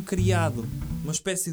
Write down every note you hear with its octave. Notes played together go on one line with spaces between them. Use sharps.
G#2
G#2
C#3
D3
D#3
E3